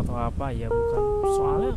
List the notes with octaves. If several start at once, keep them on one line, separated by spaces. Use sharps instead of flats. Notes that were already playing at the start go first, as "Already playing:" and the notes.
A#4
G#4
G4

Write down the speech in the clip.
atau apa. Ya bukan. Soalnya